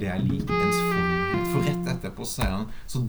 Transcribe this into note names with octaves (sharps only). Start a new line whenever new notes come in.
C3
C#3
D#3
F3 G#4
G4
F3 F4